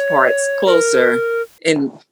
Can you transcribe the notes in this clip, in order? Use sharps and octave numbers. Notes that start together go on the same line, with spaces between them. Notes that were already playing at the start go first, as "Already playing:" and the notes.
Already playing: C#5
A#4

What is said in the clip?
parts closer and